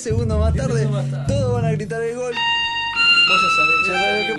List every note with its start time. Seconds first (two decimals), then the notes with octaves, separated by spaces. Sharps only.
0.10 F#1 C2 G#2
0.30 G#1 D#2 E3 F#3
0.49 C2 E3
0.63 C#3 A#3
1.27 C2 A2 F#3 G3
1.61 D#3
2.33 A#5
2.95 F6
3.29 E6
3.94 G5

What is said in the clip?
segundos más 10 tarde. segundos más tarde. Todos van a gritar el gol, Vos ya sabés. ya sabes lo que